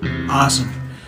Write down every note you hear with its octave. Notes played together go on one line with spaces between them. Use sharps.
E2 C3